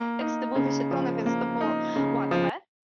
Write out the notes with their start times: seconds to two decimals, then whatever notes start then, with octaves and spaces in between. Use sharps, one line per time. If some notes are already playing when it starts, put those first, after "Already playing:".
Already playing: A#3
0.21 D#4
0.55 C#3
0.91 F3
1.26 A#3
1.61 D#4
1.96 C#3
2.31 F3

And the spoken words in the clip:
Teksty były wyświetlone, więc to było łatwe.